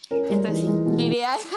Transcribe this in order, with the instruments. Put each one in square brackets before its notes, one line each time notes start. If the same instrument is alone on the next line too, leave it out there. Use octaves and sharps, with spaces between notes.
[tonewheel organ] C#4 [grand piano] A#4
[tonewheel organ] G3 [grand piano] G#3
[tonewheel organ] E3 [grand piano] D#4
[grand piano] G#3
B2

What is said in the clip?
Entonces sí, diría,